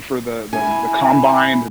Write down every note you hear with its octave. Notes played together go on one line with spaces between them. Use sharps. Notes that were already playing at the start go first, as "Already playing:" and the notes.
E4 G#5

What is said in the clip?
for the, the, the combine to